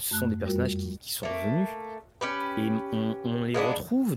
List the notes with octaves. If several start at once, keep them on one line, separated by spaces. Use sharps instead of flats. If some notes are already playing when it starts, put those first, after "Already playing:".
F#2 A3 A5 F#6
F2 G3 F4 F#4 A#4
A3 A#3
C#4 G4 B4
G#3 A#3 B3 D4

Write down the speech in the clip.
sont des personnages qui, sont revenus. Et on, les retrouve